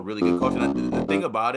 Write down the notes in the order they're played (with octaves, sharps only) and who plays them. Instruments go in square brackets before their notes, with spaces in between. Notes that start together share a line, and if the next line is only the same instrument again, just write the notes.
[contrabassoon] F2
F#1
C#2
B1
E1
G2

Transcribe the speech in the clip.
really good coach. And the thing about